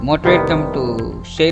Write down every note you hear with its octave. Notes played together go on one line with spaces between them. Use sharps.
C2 C3 D#3 G3 B3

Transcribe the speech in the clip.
motivate them to share